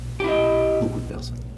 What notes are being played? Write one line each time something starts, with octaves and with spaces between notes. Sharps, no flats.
E4 G4 D#5